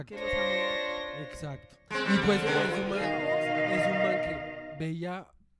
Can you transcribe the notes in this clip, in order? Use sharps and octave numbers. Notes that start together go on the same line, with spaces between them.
D4 F4 C5 C#5 A#6
G#3 C4
G3 C4
D3
B2 D3 G#3
B2 D#3 D#5 F5